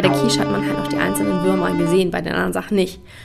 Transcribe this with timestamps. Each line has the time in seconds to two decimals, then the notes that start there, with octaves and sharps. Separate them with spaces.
0.04 C#3 D4